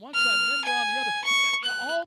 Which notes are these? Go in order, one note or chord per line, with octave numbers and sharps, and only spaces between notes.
F6
G#5
C#6
F#6